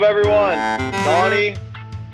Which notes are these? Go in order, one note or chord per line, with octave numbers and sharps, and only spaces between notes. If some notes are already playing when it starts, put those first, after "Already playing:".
G2
A2
C3
G3
F#3
G3
A3